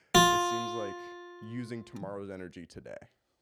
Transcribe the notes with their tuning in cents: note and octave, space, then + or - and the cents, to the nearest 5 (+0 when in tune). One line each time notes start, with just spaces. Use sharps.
F4 +10